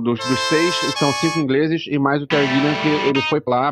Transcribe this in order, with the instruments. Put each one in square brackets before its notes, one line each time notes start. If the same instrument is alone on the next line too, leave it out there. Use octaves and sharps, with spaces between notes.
[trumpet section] E4 A4 C5
D5 G#5 C#6
[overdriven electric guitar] G3 A3
D#4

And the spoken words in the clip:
Dos, dos seis, são cinco ingleses e mais o Terry Gilliam, que ele foi lá